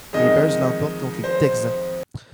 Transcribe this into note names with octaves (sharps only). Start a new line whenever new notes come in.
F2 D#3 G#3 D#5
C5